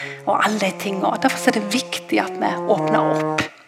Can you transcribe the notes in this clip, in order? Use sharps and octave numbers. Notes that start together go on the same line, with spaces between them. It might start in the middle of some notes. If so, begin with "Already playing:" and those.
Already playing: C#3
F3
F#3
F3
D#3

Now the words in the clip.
og alle de tingene. Derfor er det viktig at vi åpner opp